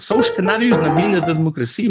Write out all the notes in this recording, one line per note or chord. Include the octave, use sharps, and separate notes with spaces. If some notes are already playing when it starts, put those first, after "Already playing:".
A4
A#4
A4
E2 E3 A#4
G5
F5
F5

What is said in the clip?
São os canários na mina da democracia.